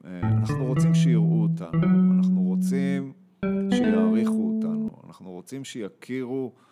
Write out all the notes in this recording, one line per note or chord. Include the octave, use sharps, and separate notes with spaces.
A2
D3
E3
E3
F#3
G3
B3
A3